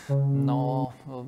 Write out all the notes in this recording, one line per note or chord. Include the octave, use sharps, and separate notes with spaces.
C#3